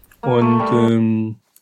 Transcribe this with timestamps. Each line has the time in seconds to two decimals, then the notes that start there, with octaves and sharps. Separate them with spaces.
0.23 A#3
0.41 A3
0.60 G3